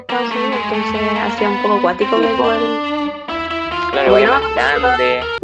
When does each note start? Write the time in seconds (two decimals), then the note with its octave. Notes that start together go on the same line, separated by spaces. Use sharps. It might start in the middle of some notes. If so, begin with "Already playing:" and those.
0.10 A#3
0.31 A3
0.53 G#3
0.74 A3
0.95 A3
1.16 A#3
1.38 B3
2.02 C4
2.23 C4
2.44 D4
3.29 E4
3.51 E4
3.72 F4
3.94 F#4
4.10 A4
4.26 A4
4.42 A4
4.58 A#4
4.66 A4
4.75 G#4
4.84 A4
5.22 A#4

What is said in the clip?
Estados Unidos, entonces ha sido un poco acuático ver igual Claro, igual que no es más grande.